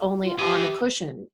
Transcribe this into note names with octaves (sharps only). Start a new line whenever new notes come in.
F4
E3 G4 G#4